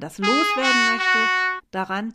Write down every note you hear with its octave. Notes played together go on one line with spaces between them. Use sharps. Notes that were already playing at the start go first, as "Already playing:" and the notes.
G#4
F#4
F#4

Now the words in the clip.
das loswerden möchte, daran